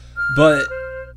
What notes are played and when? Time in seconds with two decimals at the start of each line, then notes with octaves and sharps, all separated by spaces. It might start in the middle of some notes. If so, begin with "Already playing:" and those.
0.17 F6
0.70 C5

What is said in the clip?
but